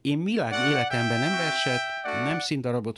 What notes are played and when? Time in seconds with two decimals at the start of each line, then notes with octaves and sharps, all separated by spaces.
0.52 A3 C4 F#4 D5 F#5
0.90 E5 G5
1.29 C4 F#4
2.05 A3 D4 F#4 D5 F#5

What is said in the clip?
én világ életemben nem verset, nem színdarabot,